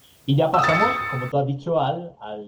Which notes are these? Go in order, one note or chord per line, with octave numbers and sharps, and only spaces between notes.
D#6 E6 A6 C#7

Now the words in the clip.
Y ya pasamos, como tú has dicho, al,